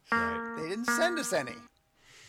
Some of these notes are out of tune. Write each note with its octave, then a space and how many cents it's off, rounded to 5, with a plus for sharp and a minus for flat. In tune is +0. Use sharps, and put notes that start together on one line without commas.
A#3 -20
A#3 +30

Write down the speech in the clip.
right. They didn't send us any.